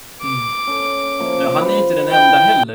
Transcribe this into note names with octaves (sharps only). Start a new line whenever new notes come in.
D6
C#4 A4
F3 A#3 E5
B4 C5
E4 D#5 G5